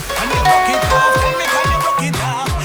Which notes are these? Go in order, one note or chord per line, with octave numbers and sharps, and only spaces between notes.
C#5
B4
F#4
D#5
C5
C5
C#5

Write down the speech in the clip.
Can you rock it off? Tell me, can you rock it off?